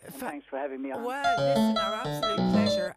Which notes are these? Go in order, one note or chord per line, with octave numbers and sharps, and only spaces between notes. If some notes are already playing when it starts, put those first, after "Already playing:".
F5
C#3
A3
E5
D3
E5
B1
G#2
D5